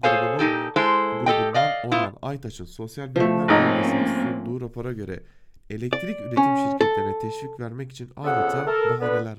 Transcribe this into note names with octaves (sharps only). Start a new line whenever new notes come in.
G#4 A4 C5 C#5 F5 G#5
A#2 D#4 G4 A4
G#3 E4 A4 C5
G4 A4 D#5 G5
D5 D#5 F5
B3 E4 F4
F3 A3
G#1 A#3 C4 C#4 D#4
D5
C#4
A4
F2 C#3 B3 A4 F#5
A4 A#4
D3 B3 B4